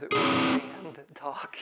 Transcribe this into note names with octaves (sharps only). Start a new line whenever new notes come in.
C4 D4 E4 G#4 C#5